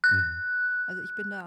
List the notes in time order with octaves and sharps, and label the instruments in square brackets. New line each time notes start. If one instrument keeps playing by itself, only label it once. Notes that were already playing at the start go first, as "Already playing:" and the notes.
[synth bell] F#6